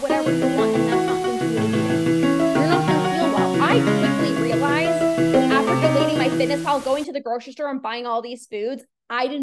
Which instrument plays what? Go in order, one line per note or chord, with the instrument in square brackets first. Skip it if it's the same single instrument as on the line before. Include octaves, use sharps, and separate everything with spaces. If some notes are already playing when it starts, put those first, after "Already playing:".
[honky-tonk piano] D#4
E3
C4
A3
E3
F#4
F#4
F#4
E3
A2
E3
E3
E3
C#4
E4
D#3
D#3
F#3
F#4
C#4
F#3
E3
C#3
G#3
C#4
E3
E3
E3
E3
E4
E4
E3
C4
A3
C3
D#4
D#4
E3
E3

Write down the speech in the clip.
whatever you want, and that's not intuitive eating you're not going to feel well. I quickly realized after deleting MyFitnessPal, going to the grocery store and buying all these foods, I did